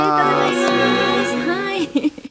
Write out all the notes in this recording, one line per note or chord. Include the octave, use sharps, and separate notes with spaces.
B3 F4 B4 C#5 G#5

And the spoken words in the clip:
おめでとうございます。はい。